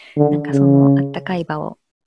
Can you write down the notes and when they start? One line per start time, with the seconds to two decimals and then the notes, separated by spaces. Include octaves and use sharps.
0.17 D3
0.51 C#3